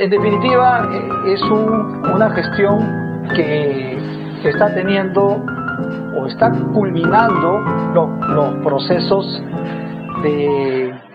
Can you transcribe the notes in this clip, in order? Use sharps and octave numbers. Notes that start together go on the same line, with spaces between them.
A#2 F3 G#3 C6
C6
C#6
D#6
A#2 G3 C4 D#6
D#6
D3 G3 B3 C#6
C#6
D6
C3 E3 A3 C4 E6
G#6
G6
G#6
A2 E3 G3 B3
B2 G#3 C4 A6
D#3 G#3 C4
A6
D3 F3 G#3 C4 G#6
F#6
C3 E3 G#3 B3
F6
E6
F6
E3 A3 C4
C3 D#3 F#3 A#3
C#3 F#3 A#3 F6
E6
F6
C#6
C6
E3 A3 C4 B5
E6
D3 G3 C4 D#6
C#3 F3 A#3
E3 A3 C4
D6
A#2 F3 A#3 C#6
A#5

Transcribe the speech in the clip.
en definitiva, eh, es una gestión que está teniendo o está culminando los, procesos de